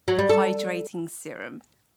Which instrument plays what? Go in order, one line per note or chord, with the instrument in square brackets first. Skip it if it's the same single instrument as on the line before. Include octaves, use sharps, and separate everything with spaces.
[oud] F#3
G3
A4